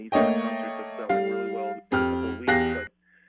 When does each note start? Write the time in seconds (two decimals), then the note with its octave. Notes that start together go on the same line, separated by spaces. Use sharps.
0.12 A3 A#3 C#5 D#5 G5
1.09 G3 F5
1.92 F2 G4 F6
2.47 E2 G4 F5 F#6 A#6 C7